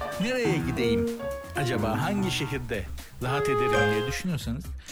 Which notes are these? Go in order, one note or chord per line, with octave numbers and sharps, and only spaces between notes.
D5
F#7
E2
A#3
C#5
F4
G#2
B2
B1
G#4
C5 D5 F5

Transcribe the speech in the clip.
nereye gideyim acaba hangi şehirde rahat ederim diye düşünüyorsanız